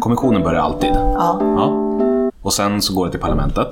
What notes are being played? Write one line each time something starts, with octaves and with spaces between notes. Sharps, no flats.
D4 B4 E5
D4 B4 G5
A3 D4 G4 E5 A5
B3 G4 E5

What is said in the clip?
Kommissionen börjar alltid? Ja. ja. Och sen så går det till parlamentet?